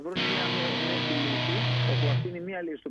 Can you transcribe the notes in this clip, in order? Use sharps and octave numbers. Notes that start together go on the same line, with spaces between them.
B2 D#3